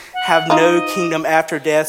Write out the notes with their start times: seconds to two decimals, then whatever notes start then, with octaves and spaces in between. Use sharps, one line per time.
0.14 F#5
0.50 D#4 F4 D#5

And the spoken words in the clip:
have no kingdom after death.